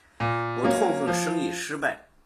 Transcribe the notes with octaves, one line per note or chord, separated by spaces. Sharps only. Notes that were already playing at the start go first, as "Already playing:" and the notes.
A#2
F#3 A#3 C#4
F3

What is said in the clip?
我痛恨生意失败、